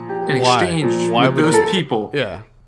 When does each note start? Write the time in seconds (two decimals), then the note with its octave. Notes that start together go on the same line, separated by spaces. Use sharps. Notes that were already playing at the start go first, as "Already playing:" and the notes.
Already playing: A#2 F3
0.09 G4
0.82 A#2 F3
1.44 A#4
1.54 A4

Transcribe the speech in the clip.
an Why? exchange Why with would those you- people, yeah.